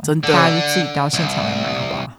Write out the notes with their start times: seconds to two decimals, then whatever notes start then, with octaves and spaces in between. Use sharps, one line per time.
0.24 D3
1.14 C2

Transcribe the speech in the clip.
真的，大家就自己到现场来买，好不好？